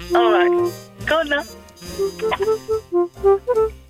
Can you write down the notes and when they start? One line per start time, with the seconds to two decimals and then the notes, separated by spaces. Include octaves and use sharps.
0.10 F4
1.98 G4
2.22 A4
2.39 G4
2.45 A4
2.68 A4
2.92 F4
3.23 G4
3.48 B4
3.55 A4